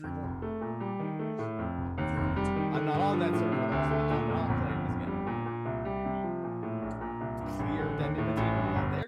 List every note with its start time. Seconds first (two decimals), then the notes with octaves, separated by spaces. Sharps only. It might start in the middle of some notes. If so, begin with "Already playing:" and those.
0.04 F2
0.23 F1
0.42 A3
0.61 A#2
0.80 G3
1.00 D#3
1.19 A3
1.39 A2
1.59 F2
1.78 F1
1.98 D#2
2.16 F1
2.36 G3
2.56 D#3
2.75 D3
2.94 G2
3.13 F3
3.33 A2
3.52 C3
3.72 D2
3.91 A3
4.10 A#2
4.30 F2
4.49 G1
4.69 F2
4.88 G1
5.07 G3
5.27 A#2
5.46 A#2
5.65 C2
5.85 G3
6.05 C3
6.24 F3
6.43 A#2
6.63 A2
6.82 A#1
7.01 A#2
7.21 C2
7.41 G2
7.59 A1
7.79 D3
7.99 D#2
8.18 A2
8.37 A1
8.56 G2
8.76 G1